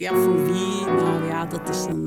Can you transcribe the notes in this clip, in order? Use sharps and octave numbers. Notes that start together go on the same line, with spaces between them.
A2 F#3 A#3 F#4
G4
A2 E3 G3 B3 D4 F#4
G4
D#3 F#3 B3 D#4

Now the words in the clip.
Ja, voor wie? Nou ja, dat is dan